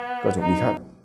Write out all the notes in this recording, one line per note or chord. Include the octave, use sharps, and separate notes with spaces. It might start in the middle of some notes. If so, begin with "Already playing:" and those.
Already playing: B3
D#4